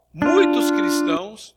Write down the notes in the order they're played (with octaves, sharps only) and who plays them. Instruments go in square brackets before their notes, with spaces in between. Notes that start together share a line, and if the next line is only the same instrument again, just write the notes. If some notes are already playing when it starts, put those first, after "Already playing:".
[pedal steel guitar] D4 F4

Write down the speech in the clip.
muitos cristãos,